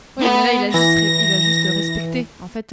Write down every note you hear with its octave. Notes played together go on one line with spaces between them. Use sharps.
B3
E3 A#6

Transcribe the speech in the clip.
Ouais, Donc- non, mais là, il a juste, ré- il a juste respecté en fait